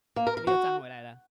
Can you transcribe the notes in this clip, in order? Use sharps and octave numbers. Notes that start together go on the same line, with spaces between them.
A#3
A#4
A#4
F#4